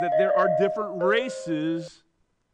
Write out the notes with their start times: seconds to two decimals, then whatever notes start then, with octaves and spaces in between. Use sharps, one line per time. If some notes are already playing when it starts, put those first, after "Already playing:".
Already playing: F5
0.12 D#5
0.29 D5
1.01 C5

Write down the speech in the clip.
that there are different races